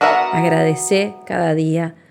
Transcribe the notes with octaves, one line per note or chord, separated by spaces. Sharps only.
B3 F#4 A#4 E5 F#5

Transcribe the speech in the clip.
Agradece cada día